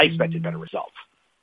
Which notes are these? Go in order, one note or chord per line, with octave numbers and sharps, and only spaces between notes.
E3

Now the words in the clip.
I expected better results.